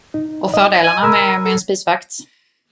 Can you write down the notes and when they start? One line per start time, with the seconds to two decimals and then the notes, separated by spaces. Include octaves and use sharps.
0.14 D#4
0.54 D#5
0.84 G#5
1.03 A#4 A#5 B5 E6
1.45 A4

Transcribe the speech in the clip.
Och fördelarna med, med en spisvakt?